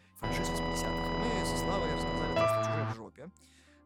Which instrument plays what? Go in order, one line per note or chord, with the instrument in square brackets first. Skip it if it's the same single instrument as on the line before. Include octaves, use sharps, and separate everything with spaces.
[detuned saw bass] D1 [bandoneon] E2 B5
[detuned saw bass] A2 [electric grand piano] E5 D6